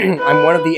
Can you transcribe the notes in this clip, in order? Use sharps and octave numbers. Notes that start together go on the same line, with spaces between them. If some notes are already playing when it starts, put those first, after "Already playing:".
B4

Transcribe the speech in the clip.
I'm one of the